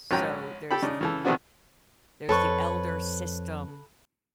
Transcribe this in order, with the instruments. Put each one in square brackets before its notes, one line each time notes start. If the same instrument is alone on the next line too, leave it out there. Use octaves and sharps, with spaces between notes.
[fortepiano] A#1 G#2 F#3 C#4 G5 A#5
G4 A4 G5 A5 B5
C#3 D4 D#4
C#3 E3 A4
C3 D#3 F3 B3 D4 F#4
[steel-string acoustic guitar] F2 C#5 [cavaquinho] A4 B4 C#6